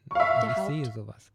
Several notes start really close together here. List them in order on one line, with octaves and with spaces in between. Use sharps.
C#6 F5 E5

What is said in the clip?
also der ich Haupt, sehe sowas.